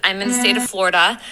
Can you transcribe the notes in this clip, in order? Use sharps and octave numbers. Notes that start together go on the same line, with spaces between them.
B3 F#5